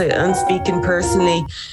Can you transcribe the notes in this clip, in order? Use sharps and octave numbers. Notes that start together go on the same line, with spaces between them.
D#4 G5
F#4 B4 G5
C#4 G5
F4 A#4
C#4
F4 A#4
C#4 A#5